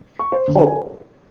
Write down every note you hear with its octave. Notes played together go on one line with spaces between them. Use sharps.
C#6
C5
D3
G#5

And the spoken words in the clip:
خب